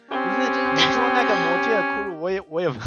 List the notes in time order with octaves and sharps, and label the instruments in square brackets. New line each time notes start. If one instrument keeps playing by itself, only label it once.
[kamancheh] C4 [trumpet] C#4 [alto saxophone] G4